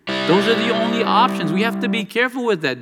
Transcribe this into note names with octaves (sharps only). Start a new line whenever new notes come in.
G3 E4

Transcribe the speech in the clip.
Those are the only options. We have to be careful with that.